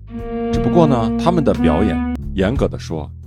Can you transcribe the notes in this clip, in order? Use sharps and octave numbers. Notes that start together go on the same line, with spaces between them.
A#3
B3